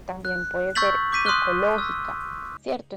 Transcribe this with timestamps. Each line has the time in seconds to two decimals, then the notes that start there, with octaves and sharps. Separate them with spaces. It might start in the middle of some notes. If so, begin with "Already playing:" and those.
0.25 F#6
0.75 C#6 E6 G6 A6 B6 F#7
1.12 D6 G6 B6 D#7
1.25 C6 D#6 F6 F#6 G7
1.78 E6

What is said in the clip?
también puede ser psicológica, ¿cierto?